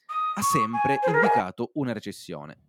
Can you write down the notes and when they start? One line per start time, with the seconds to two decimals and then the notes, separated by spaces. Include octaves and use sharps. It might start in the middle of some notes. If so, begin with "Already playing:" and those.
0.09 D#6
0.41 C#6
0.72 G#5
1.02 C5
1.07 G#4
1.13 A#4
1.24 G#5